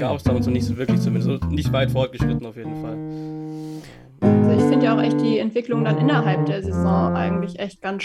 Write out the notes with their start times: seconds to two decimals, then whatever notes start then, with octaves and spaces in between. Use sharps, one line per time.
0.26 D2 G2 A#3 B3
0.89 B2 F3 F#3 A3
1.42 E2
1.65 D2 B2
2.20 B1 D3 A#3
2.64 D#3
4.22 G#2 B2 D#3 G3 G#3
4.58 D3 B3
5.72 D3 D#3
6.63 F2 F3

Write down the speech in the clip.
gab es damals noch nicht so wirklich, zumindest. Nicht weit fortgeschritten auf jeden Fall. Also ich finde ja auch echt die Entwicklung dann innerhalb der Saison eigentlich echt ganz